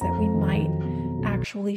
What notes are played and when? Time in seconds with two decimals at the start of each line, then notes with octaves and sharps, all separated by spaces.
0.01 F2 A#5
0.18 F2
0.34 D#3
0.52 F2
0.68 F#3
0.85 B2
1.03 F#3
1.19 B1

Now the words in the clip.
that we might actually